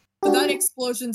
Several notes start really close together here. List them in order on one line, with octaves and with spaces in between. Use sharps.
G4 D4 F#4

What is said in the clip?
But that explosion